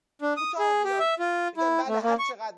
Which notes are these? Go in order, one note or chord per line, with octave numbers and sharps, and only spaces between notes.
D4
D#6
G#4
G4
E5
F4
E4
A3
A#3
C#6